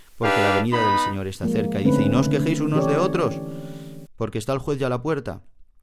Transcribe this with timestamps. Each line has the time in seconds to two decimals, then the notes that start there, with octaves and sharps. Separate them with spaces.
0.24 D4 D#4 G4 B4 F5
0.73 B3 D#4 B5
1.43 F3 G#3 A#3
1.84 D3 A3 C4 C#4 B4
2.27 D3
2.74 E3 C#4 G4 A4 C#5 D5